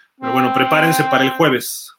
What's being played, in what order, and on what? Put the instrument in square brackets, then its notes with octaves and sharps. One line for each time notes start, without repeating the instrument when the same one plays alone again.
[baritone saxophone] C4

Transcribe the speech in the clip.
Pero bueno, prepárense para el jueves.